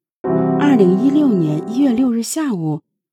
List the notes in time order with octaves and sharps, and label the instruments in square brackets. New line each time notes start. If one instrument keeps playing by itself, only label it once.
[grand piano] C3 E3 G3 C4 F#4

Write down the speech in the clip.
二零一六年一月六日下午，